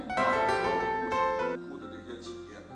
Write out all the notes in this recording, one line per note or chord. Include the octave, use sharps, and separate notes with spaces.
F#5
A2 G3 C4 C5 E5
A4
G4
A4
A4
A4 C5
B4